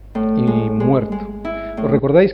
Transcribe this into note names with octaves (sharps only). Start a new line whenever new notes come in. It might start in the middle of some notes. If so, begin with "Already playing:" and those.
A2
G#3
G#3
G#3
E4
A2